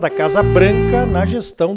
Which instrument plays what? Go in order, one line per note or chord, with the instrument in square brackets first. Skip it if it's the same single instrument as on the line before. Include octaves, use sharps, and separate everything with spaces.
[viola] G4
[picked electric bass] A#1 A#2
A1 A2
F#1 F#2
F2